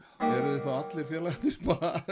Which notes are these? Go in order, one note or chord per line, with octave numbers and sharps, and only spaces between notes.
F#3 G3 A#3 D#4 G4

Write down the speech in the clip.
eru þið þá allir félagarnir bara